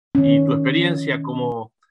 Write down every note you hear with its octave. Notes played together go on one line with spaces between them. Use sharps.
D#3 C#4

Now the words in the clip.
y tu experiencia como,